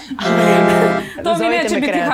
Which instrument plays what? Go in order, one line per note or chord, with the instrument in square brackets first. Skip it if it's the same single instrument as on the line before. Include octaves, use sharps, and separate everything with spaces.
[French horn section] C3 G#3 [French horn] F3 [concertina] G4 E5 F5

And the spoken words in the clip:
ali, to mi neće biti kreator.